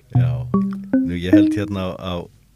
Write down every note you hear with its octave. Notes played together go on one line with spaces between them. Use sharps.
B2
G3
C4
D#4